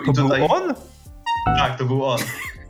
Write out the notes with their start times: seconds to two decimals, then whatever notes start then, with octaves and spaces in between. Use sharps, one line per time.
1.26 A#5
1.46 A1 D#2 F#5 E6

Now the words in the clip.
był. I tutaj... był on? Tak, to był on.